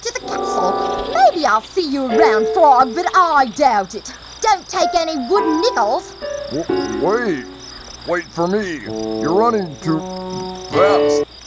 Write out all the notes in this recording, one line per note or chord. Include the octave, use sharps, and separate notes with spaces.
A#1 F#2 C#3 F#3 B3 G4
A4 C#5 F5
F5
F4 G4 A4 B5
C#5 D5
C#4 F4 F#4
A2
F#3
A2 D3 D4 F#4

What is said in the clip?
to the castle. Maybe I'll see you around, frog, but I doubt it. Don't take any wooden nickels. W- wait! wait for me. You're running too fast.